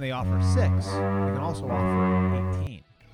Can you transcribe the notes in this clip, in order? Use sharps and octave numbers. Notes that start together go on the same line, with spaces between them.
F#2
G2
F#2